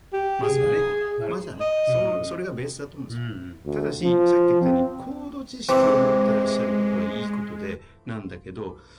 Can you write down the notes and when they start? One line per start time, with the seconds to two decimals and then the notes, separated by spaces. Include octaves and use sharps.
0.13 G4
0.43 G#4
1.60 D#5
3.65 D2
4.03 F3
4.62 C4
5.69 C3 E3 G#3